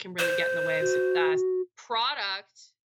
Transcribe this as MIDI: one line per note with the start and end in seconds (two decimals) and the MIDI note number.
0.19 1.27 72
0.81 1.61 66